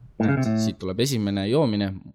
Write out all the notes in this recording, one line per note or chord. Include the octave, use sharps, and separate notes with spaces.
A2
C#3
C3
A2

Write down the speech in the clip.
näed, siit tuleb esimene joomine,